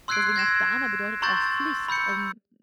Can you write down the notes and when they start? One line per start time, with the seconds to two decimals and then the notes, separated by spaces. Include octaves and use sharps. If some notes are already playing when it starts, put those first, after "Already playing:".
0.08 C6 E6 F#6 G#6 C7 D7
0.36 G#6 A#6 E7
1.22 A#5 C6 C#6 E6 G6 A6
1.88 B5 E6 G6 C#7